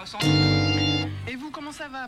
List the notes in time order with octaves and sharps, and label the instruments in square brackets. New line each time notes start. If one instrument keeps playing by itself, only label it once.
[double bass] G1 [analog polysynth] D3 [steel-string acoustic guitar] D#3 B3 C#4 [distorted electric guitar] F5